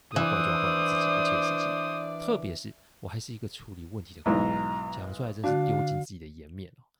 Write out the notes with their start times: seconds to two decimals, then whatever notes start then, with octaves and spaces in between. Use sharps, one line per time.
0.16 E3 D4 C5 D5 D#6
4.26 B1 G#2 E3 A#5
5.44 D3 D4 F#4 F5